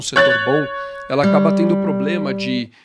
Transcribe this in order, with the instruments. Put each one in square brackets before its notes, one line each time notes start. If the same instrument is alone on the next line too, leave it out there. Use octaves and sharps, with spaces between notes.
[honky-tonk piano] C#5 F#6 A6
[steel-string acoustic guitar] G3